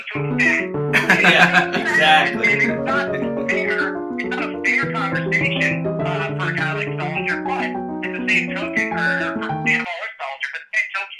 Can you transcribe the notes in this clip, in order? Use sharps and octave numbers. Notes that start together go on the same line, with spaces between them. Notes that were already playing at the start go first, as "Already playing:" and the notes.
D3 G#4
B3
E4
F#3
D3 A4
B3 G#4
E4 A4
F#3 B4
F3 C5
C#4
F4
A3
F3
C#4
F4
A3
C#3
A#3 D#5
C#4
F#3 E5
C#3 D#5
A#3 D5
C#4 C#5
F#3 G#4
F#3 G#4
D4
F4
B3
F#3 A4
D4
F4 A#4
B3
E3 B4
C4
E3 C5
G3
E3 C#5
C4 D5
E3
G3 D#5
D3 E5
G#3
D3
F3
D3
G#3
D3
F3
F#3 G5
D#4
F#3 G#5
B3
F#3 G5
D#4
F#3
B3
F3
C#4
E4
A3
F3 G#5
C#4
E4
A3
D#3 G5
A#3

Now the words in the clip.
too fat. Yeah, exactly. And it's not fair. It's not a fair conversation uh, for a guy like Sullinger, but at the same token, or, or for Sandoval or Sullinger, but at the same token,